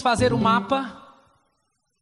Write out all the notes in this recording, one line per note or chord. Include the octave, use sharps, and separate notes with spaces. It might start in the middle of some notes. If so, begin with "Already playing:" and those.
G#2
C3
G3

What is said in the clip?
fazer o mapa?